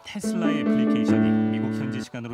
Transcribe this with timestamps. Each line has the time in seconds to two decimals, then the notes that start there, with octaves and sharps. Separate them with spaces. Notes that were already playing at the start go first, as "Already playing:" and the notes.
0.24 A3
0.44 D4
0.66 A3
0.87 D4
1.08 A2